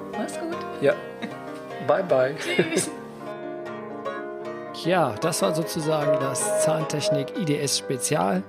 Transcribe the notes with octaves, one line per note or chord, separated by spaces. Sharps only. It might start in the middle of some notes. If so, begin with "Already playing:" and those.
Already playing: D#3
A#3 G#4
D#4
D#3 F4
A#3
D#3
A#3
D#3 G#4
A#3
A#2
G#3
A#2 A#4
G#3 C#5
A#2 D#5
G#3
A#2 C#5
D#5
G#3
A#4
D#3 D#5
C#5
G#3 G#4
D#4
D#3 C#4
D#4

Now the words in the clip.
Mach's gut. Ja. Bye, bye. Tschüss. Ja, das war sozusagen das Zahntechnik IDS Spezial.